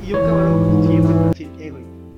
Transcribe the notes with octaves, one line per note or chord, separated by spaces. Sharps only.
E3 C#5
E3
G#2
G#2
E3
E3